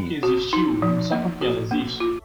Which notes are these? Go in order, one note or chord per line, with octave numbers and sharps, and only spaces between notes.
F#4
D#4
F3
A#3
F#4
A#3
F4